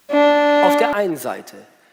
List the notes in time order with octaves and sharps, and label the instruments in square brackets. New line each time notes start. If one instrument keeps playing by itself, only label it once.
[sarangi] D4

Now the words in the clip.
Auf der einen Seite